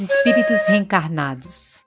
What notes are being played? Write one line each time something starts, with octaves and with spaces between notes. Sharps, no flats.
C#5
D#5
D#5